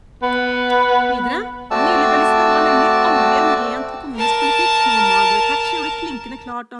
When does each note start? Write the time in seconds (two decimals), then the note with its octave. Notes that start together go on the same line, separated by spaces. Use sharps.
0.23 B3
1.71 A3 C4 F#4 D5 A5 E6
4.16 A#4 A5